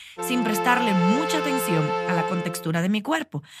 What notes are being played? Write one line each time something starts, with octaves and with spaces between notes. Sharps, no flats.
F3 A4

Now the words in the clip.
sin prestarle mucha atención a la contextura de mi cuerpo.